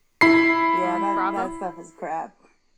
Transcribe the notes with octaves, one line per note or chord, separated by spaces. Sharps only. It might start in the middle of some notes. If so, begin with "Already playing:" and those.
E4 B5 C7